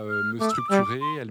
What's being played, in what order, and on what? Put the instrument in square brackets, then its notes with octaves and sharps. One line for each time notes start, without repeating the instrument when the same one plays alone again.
[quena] F6
[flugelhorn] A3 [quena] D6
[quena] E6
D6
[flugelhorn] G3 [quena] E6
[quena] D6
C6